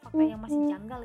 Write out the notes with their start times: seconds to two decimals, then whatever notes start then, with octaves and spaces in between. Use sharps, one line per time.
0.15 D#4
0.50 D4